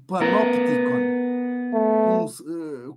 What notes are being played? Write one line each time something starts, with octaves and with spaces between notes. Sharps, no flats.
B3 A#4
A3